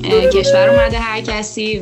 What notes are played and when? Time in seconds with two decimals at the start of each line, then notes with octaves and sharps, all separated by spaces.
0.11 A4
0.22 C5
0.33 G4
0.44 C#5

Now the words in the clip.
کشور اومده هر کسی.